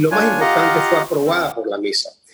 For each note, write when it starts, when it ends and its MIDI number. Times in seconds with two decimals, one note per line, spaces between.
0.11 0.40 62
0.11 0.40 65
0.11 0.40 73
0.11 0.40 80
0.41 1.02 65
0.41 1.02 67
0.41 1.02 75
0.41 1.02 77
0.41 1.02 78
0.41 1.02 82
1.26 1.45 60